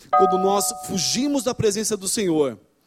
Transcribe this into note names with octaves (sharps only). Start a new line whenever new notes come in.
D5 F#5 D#6